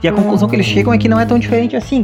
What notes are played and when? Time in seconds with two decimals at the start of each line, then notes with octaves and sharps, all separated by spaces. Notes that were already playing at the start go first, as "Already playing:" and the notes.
0.10 G#3
0.37 A#2
0.67 G#2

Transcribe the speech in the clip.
E a conclusão que eles chegam é que não é tão diferente assim.